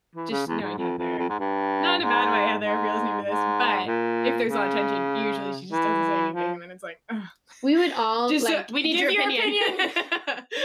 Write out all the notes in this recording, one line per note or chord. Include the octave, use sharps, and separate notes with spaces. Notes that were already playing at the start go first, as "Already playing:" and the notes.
E3
C#3
E2
G#2
F2
F2
F2
G#2
G2
G#2
G#2
G#2
A#2
C#3
E3
F3